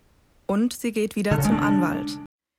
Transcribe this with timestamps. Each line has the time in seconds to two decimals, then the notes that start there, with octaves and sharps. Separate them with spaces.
1.31 D3
1.38 C#3
1.45 G#3
1.52 D4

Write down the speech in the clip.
Und sie geht wieder zum Anwalt.